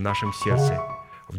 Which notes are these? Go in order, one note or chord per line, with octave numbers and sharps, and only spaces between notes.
B5
C#6
C#6
B2
C#3 F#5
E5
C#6
C#6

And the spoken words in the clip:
нашем сердце, в